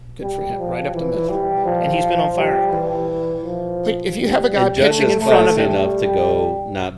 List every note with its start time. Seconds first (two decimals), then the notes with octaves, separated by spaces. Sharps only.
0.23 G3
0.59 F3
0.95 E3
1.30 G3
1.65 F3
2.37 G3
2.71 E3
3.43 F3
4.14 G3
4.85 A3
5.20 A3
5.57 G3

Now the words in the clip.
Good for him, right up the middle. And he's been on fire. But if you have a guy pitching in front of him, enough to go not